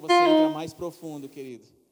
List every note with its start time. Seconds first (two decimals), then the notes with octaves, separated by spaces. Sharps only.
0.09 F4
0.27 D#4